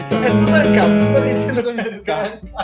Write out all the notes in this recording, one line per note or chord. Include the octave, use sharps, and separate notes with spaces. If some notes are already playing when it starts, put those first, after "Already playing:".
Already playing: C#3
E3 A3
A2 G#3
E3 G#3
A2 G#3
E3 G#3
A2
E3
A2